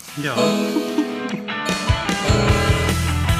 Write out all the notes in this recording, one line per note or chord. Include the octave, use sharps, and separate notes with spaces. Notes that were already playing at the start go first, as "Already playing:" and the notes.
G#3 A3 B3 D#4 E4
D#5
D3 G#3 C#4 E4